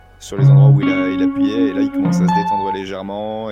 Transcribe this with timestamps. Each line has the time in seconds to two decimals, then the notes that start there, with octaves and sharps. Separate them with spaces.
0.38 C#3
0.83 C#4
2.05 F3
2.28 A5